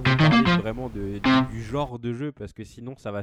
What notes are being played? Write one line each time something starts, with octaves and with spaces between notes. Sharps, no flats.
C3
D#3
A#3
F3
C3